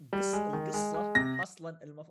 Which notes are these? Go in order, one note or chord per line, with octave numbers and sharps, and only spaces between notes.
G3
G#3
D#3
G#3
G#3
C3 A#6